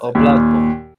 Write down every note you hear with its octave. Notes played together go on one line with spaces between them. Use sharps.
D#2 A#2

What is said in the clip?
או בלאדבורן.